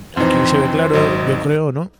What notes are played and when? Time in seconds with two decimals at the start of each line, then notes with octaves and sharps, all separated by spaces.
0.17 F2 E3 C4 D#4 C5
0.93 G#1 F#3 D#4 D#5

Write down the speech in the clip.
aquí se ve claro, yo creo, ¿no?